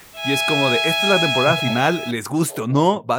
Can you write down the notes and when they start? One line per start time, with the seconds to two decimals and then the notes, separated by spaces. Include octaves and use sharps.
0.19 E5 G#5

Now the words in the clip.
Y es como de, esta es la temporada final, les guste o no, va a